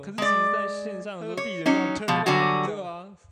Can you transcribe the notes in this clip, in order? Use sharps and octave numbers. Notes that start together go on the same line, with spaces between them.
G#3 D5
C#5
F#3 C#4 D#4
B2 F3
D3 F#3 G3 F#4 G#5